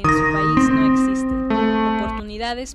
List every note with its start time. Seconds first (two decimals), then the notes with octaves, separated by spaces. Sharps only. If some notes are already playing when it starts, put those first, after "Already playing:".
0.04 D#3 D#6 A#6
0.57 C4
1.50 A3